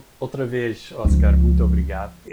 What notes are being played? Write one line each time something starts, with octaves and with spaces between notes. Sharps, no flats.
C#2 F3